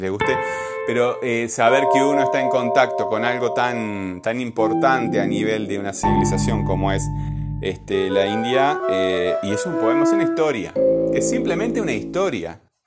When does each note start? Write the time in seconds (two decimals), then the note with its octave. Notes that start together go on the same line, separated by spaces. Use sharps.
0.21 A4 C5
1.66 G4 C#5 D#5 F5 A#5 C6
4.58 E2 E3 E4 G5
5.00 D3 F3 A3 B3 C4 D4
5.51 A1
6.03 G#1 D3 G#3 F4 A5
7.90 G#4
8.08 B4
8.25 G5
8.52 F#4
8.81 E5
9.11 D5
9.25 E5
9.48 B4
9.71 E4
10.76 A1 C5 C#5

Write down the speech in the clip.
les guste, pero eh, saber que uno está en contacto con algo tan, tan importante a nivel de una civilización como es este, la India, eh, y es un poema, es una historia, es simplemente una historia